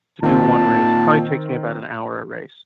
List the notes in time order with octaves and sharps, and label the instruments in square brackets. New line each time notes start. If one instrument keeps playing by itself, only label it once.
[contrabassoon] A#2 [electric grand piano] D#3 C4 [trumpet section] A5